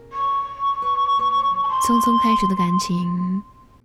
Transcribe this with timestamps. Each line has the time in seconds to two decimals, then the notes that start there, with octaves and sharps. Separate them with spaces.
0.13 C#6
1.64 A5
1.69 C6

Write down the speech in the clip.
匆匆开始的感情，